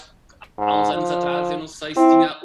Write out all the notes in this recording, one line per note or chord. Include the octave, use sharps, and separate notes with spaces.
G#2
F3
C4 E4